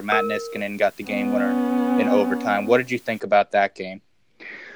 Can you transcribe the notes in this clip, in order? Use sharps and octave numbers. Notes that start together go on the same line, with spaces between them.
A#4
B3 C#4